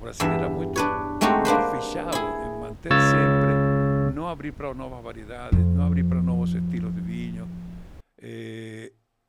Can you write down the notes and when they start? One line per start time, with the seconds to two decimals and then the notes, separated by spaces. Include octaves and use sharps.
0.20 E2 G2 E5
0.76 D4 B4 C#5
1.21 G#3 A3 C4 D#4 F#4 G4
1.45 A#3 D4 B4 C5
2.12 E4 G#4
2.90 C#2 C#3 C#5 E6 A6
5.52 F2 F3